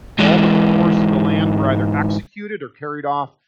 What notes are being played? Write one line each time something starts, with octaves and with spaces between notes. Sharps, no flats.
G#2 E3